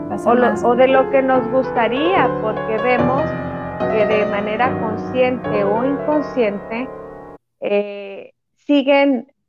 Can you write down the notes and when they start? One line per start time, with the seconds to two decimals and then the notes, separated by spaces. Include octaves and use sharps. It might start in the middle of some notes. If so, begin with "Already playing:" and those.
Already playing: G#1 G2 D3 F3 D4 E4
0.11 F4
0.32 F#4
0.52 D#2 C#3 F#3 F4
0.72 F4
0.89 A4
0.94 G#4
1.14 G#4
1.34 D2 C3 F3 A4
1.64 B4
1.76 A#4
1.96 C#5
2.05 C5
2.16 D2 D3 F#3 B4
2.24 C5
2.57 C#5
2.78 C#5
2.90 C#5
2.98 F1 E2 C3 F3 D5
3.18 D#5
3.80 C#2 B2 F#3 D#5
3.90 E5
4.00 D#5
4.11 D5
4.21 D#5
4.63 G#1 G2 D#3 F#3
5.44 D2 D3 F#3 C#5
5.54 C5
5.65 B4
5.75 A#4
5.85 C#5
5.99 E5
6.12 D#5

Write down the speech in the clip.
o, de lo que nos gustaría, porque vemos que de manera consciente o inconsciente eh, siguen